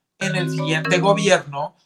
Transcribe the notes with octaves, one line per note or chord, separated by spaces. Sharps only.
D#3 C#5 F#6 G6
C4 F#4
C#5 D5 B5 D6
E3 C#4 A#4 E6
D#5 C#6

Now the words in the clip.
en el siguiente gobierno,